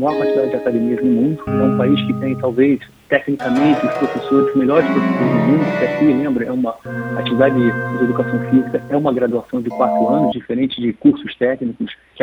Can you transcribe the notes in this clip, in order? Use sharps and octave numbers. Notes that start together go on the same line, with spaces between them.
C#4 D#4 G#4
G#2 C3 G#3
B3 D4 E4 B4
A2 D3 E3 F3
B4 D#5
D#3 F#3
A#4
G#4
F#3 G#3 C4 C#4 E4 F#4
C#3 E3 F3 G3 D#4
D4 E4 F#4 B4
B2 A#3 C5
A3 B4 D#5 F5 B5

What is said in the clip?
maior quantidade de academias no mundo, é um país que tem, talvez, tecnicamente, os professores, os melhores professores do mundo, porque aqui, lembra, é uma atividade de educação física, é uma graduação de quatro anos, diferente de cursos técnicos que